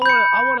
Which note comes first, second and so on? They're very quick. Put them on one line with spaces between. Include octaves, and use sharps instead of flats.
B5 G6 C#7